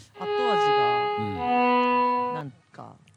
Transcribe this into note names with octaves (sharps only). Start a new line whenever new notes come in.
G#4
B3